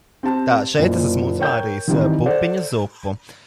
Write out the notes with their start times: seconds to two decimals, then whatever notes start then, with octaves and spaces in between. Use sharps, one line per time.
0.23 C4 G4 A5
0.78 F#1 A#2
1.39 A#4 C#5 G5 G6
1.88 D#3 E3 G3 C4 D#4 E4
2.26 A4 C5 D5 F#5